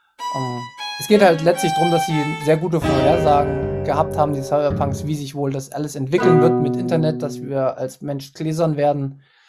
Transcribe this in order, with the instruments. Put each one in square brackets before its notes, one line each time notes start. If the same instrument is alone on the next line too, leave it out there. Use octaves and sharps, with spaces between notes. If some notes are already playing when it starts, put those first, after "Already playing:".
[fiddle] B5
G#5
C#4
G5
A4
[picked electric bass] A#1 E2 G2 [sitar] C#3 D#4 G4
[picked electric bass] F#1 G2
F2 G#2 D3
[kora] B2 B3 B4